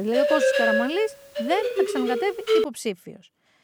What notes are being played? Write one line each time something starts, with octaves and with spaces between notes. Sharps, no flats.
D5
C#5
C5
C#5
D5
C5
A#4
B4
G4
G#4
G#4
A#4
A4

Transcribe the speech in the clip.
Δηλαδή, ο Κώστας Καραμαλής δεν θα ξανακατεύει υποψήφιος.